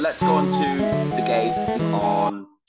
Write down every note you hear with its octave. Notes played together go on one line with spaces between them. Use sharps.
D3 F#3 A5
A5
G#5
F#3
G#3 E5
D3 F#3
E3 G#3 F#5
G#3
A3
E3 G#3
E3 G#3 G#5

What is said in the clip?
let's go on to the game on